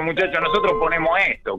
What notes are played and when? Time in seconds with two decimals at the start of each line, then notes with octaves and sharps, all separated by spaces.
0.17 C#5 F5
0.42 A#4 C6
0.66 F#4 A4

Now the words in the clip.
muchachos, nosotros ponemos esto.